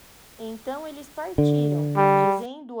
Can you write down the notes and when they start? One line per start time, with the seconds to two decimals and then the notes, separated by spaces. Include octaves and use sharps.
1.38 D3
1.96 G3